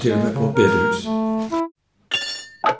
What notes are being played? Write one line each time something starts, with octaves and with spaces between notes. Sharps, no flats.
G#3
C#3
A#4
A3
E4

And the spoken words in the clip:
til og med på bedehus.